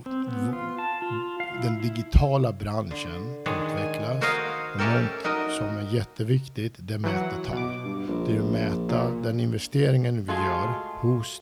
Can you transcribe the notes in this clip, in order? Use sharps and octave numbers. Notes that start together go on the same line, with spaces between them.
C4
B3
F4
A5
F4
F5
E4
E4
D3
D#3 G#3 D4 C#5
G#5
F#4 A#4 C5 C#5 D#5 F5
A3 C#4 G4 A4 A#4 G5
D#4 F#4 A#4 D#5
E3 F#3 F#5
B2 D6
G2
A#1
A#2
G#3 A3 F4 F#4 G#4